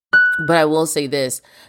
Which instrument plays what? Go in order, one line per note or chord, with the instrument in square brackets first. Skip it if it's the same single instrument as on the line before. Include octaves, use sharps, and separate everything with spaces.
[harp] F#6